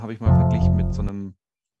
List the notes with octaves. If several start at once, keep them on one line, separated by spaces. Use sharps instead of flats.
F2 C3 F3
F1